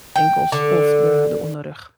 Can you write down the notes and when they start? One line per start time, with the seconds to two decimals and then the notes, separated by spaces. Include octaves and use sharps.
0.16 G5
0.52 D3